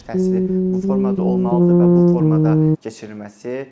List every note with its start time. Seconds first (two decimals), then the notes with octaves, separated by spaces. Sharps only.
0.14 F#3
0.48 F#3
0.83 G3
1.17 F#3
1.51 F3
2.20 D#3